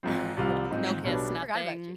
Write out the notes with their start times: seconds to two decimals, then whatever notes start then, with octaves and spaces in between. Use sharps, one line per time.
0.03 G#1 G#2 F3 C4
0.37 C2 C3 G3 C4 F4
0.71 G#2 F3 C4 D#4
1.04 B1 B2 G3 B3 D4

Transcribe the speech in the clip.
Okay. No kiss, I forgot about nothing.